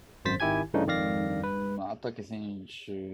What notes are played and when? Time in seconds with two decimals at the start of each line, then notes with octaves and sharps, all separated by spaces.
0.25 G#1 F#2 C5 A6 B6
0.40 G#1 D#3 E4 G4 G#5 G#6
0.74 G2 C#3 E3 A3 D4 D#4
0.87 F2 D#3 D5 F5 A#6
1.44 B4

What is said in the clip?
うーん、まあ、畠選手